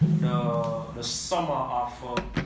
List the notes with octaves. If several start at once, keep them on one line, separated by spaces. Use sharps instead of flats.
D#3 E3 F#3 G#3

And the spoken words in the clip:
the the summer of uh,